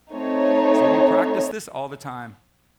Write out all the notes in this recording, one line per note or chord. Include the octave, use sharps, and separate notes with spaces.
A3 C4 D#4 C#5